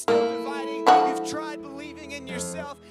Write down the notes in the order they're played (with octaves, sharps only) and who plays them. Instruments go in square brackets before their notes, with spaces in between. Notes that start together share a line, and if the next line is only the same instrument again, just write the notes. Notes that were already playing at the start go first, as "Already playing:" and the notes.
[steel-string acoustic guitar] A3 E4 [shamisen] A#3
[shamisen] D3 F3 F#4
[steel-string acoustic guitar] F2